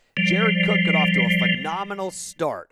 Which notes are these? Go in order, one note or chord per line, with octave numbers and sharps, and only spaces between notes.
F3 G3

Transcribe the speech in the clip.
Jared Cook got off to a phenomenal start.